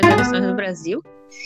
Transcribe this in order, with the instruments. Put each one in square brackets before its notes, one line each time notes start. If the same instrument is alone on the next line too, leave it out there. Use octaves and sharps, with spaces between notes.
[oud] F4
G#4
B3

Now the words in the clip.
as eleições no Brasil.